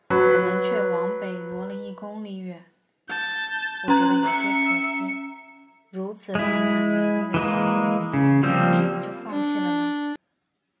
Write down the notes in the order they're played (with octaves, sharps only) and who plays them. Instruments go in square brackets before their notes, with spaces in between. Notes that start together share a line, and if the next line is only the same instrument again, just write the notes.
[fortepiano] F#3 [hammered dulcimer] B4
[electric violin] A5 G6
[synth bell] C#4 A#5 [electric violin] F#6
[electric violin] E5 C#7
[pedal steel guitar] G#3 E4
E3 G#3 A#3
C#3
F3 G3 A#3 C4
[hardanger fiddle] D4